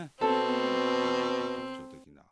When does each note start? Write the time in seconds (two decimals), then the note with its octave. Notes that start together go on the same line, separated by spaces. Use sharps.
0.21 B2 C4 A4